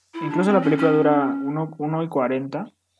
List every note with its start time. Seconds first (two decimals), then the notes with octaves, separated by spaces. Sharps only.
0.14 E4
0.30 D4
0.46 C4
0.62 C#4
0.78 C#4